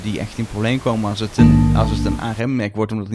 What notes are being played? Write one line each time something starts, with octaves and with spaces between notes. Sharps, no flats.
A#1 G#2 D#3 A#3 D4 A5